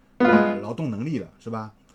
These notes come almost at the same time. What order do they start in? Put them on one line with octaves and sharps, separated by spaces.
B3 F4 B4 G#3